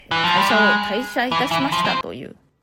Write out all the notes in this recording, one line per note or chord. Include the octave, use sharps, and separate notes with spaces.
E3
F3
G3
G#3
E3
E3
F3
C4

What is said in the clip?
会社を退社いたしましたという